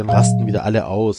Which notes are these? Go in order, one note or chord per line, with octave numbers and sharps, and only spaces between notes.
A#2 F#3 F5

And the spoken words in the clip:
dann rasten wieder alle aus.